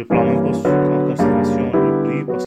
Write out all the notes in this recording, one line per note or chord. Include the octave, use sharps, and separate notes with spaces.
G2 E3 G3 A#3 C#4
D3 F#3 B3 F#4
F#2 C#3 G3 A#3 D4
D3 G3 B3 E4 G4
F#3 B3 F#4